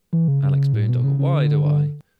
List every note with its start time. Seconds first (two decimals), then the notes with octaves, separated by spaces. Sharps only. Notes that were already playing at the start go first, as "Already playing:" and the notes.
0.13 E3
0.28 C#3
0.43 C#3
0.73 A2
0.89 B2
1.04 C#3
1.19 C#3
1.34 D3
1.65 D3